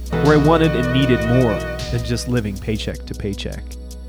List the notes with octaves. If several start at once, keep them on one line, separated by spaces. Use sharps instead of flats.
B2 E3 A#3 D#4 E4 F#4 A4 D#5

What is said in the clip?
where I wanted and needed more than just living paycheck to paycheck.